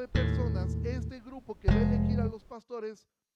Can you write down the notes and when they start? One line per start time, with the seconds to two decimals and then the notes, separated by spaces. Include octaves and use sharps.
0.15 D#2 A2
1.67 F1 G#3